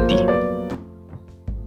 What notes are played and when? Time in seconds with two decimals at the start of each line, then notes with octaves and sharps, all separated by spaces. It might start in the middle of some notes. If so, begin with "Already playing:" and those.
Already playing: F3 A#3 C5
0.10 F#3 C#5
0.20 C#5
0.28 B3 D5